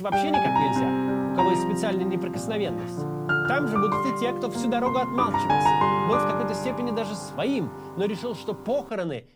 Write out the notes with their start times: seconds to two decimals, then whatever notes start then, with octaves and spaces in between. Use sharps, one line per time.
0.12 G3 G5
0.34 G#5
0.45 C3
0.55 A#5
0.76 C4
1.08 G3
1.39 F3 A#5
1.71 F3
2.02 F3
2.34 A#2
2.65 F3
2.97 D3
3.29 D3 F6
3.45 F6
3.60 D3
3.75 D6
3.91 G3 C6
4.24 F4
4.55 A#3
4.86 C3 C6
5.18 G2 D6
5.34 A#5
5.49 D3 G#5
5.65 A#5
5.81 G3 C6
6.12 D4 D6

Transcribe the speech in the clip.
вообще никак нельзя. У кого есть специальная неприкосновенность. Там же будут и те, кто всю дорогу отмалчивался был в какой-то степени даже своим, но решил, что похороны